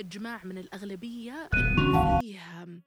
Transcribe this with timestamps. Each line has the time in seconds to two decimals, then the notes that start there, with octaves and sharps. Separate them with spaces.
1.52 D#1 B3 F#6 D#7
1.77 D3 C#4 D4 F#4 C#6 F7
1.93 D1 C2 D#3 F5 F#5 A5